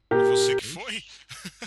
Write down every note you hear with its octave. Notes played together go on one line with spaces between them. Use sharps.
A#2 G4 A#4